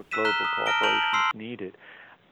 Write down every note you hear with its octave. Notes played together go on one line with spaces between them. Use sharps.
E6 F#6 B6 D#7 E7
A#5 F6 F#6 B6 E7 G7
D#6
A5 A#5 F6 A#6 D7 G7
A5 G6 D7 F7 F#7
C6 E6 F6 C7